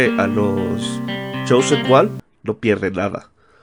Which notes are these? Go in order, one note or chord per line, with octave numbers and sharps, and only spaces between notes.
G3 A#3
C2
G3
C3
G3
C3
G3 C4
A#3
C2 C4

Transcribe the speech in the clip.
a los Chosen One no pierde nada.